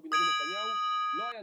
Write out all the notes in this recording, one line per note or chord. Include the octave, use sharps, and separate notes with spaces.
D#6 G#6 D7 F#7